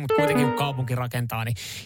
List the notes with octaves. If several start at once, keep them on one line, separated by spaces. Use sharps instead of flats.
A4
D4
G#4
B3
A#4